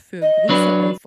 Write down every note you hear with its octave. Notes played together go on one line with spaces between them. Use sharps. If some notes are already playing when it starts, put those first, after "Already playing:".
D#5
F#3 D4 B4 C#5